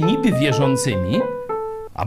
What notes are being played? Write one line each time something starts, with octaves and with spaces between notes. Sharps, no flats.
A4
D#5
A4
B4
C5
C5
B4
A4